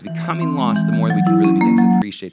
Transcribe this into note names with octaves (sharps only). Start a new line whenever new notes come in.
E3
E3
C4
G#3
E3
E3
F#3
E4
C#4
A#3
F#3